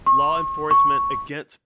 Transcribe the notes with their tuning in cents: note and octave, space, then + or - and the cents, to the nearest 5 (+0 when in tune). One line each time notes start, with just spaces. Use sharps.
C#6 -45
C#6 +0